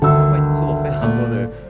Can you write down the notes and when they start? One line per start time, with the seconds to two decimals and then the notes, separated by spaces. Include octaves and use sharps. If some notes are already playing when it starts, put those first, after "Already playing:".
0.02 D2 D3 D#3 A4 E6
1.01 A#2 A3